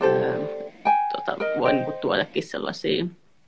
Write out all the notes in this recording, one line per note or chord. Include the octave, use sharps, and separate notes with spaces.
G4 A4 C5 D5
G5 G#5
A#4 D#5
C5 D#5 G5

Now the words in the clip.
tota, voi niin kuin tuodakin sellaisia